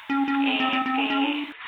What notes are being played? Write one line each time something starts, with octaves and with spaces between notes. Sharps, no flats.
C#4
C#4
C4
C4
C4
C4
C#4
C#4
D4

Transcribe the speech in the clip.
eh, que,